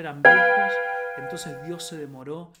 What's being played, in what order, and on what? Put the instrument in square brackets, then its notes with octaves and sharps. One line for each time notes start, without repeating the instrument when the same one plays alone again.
[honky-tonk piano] B4 F5 G5 [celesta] G#6